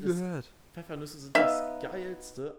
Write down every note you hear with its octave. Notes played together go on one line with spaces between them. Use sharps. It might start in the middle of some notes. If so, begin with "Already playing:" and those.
B3 D#4 E5 F5